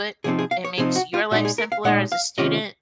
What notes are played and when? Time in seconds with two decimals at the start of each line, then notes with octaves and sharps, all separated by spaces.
0.24 C3 F3 C4 D#4 G#4
0.39 G#4
0.51 F5
0.64 C#5
0.78 C3 F3 C4 D#4 G#4
0.96 F#4
1.14 F4
1.31 A#2 G#3 D#4 F#4
1.45 G#4
1.58 A#4
1.72 F5
1.84 A#2 G#3 D#4 F#5
2.12 F5
2.38 C3 D#3 A#3 C#4 F4 D#5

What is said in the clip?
it. It makes your life simpler as a student